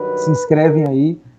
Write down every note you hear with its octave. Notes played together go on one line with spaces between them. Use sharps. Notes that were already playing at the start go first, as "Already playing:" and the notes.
Already playing: G2 D#3 F#3 B4
A#4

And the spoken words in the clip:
Se inscrevem aí.